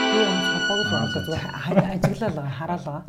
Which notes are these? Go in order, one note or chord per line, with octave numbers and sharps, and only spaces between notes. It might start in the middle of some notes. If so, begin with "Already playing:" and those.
Already playing: A3 C4 E4 G4 F#6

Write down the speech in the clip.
би ямар ч холбоогүй л за, зүгээр ажиглал байгаа хараал байгаа.